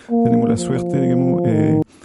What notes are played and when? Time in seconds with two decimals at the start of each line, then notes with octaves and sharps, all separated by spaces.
0.10 A#3
0.57 F3
1.52 D#3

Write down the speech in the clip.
tenemos la suerte, digamos, eh,